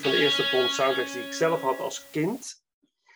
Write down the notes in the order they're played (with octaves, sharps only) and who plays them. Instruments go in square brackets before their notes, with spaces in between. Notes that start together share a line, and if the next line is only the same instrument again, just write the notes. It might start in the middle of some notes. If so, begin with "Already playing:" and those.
[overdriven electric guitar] C#4 C#5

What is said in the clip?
van de eerste Bond soundtracks die ik zelf had als kind.